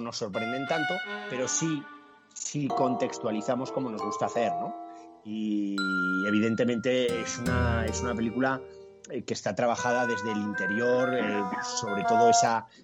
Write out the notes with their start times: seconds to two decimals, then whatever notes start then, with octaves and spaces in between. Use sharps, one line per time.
0.34 F5
0.66 F#5
1.06 G#3
1.41 D4
2.70 G3 A#3 E4 F5 F#5 C#6
3.38 E5
3.63 E4 A4
3.99 G#4 G5 C6
4.36 F5
5.78 F6
7.09 C4 C7
7.46 E2 A#2 G3
7.88 G4 A#4
9.77 B4
10.27 B3
10.54 C5
10.99 F5
11.19 B3
11.33 B3
11.87 F5
12.04 A#3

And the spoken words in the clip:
no sorprenden tanto, pero sí si contextualizamos como nos gusta hacer, ¿no? Y evidentemente es una, es una película eh, que está trabajada desde el interior, eh, sobre todo esa,